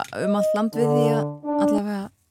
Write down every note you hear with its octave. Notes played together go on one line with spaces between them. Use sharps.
D#5
D3
D4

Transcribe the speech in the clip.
um allt land við því að allavega